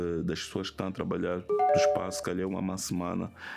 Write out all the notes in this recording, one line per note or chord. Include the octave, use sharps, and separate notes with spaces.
G#4
F#5
D5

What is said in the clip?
das pessoas que estão a trabalhar do espaço, calhar uma má semana.